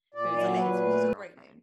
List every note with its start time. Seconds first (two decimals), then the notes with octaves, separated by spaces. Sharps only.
0.14 A#2 D5
0.37 F#3
0.59 A#2 B4
0.82 A3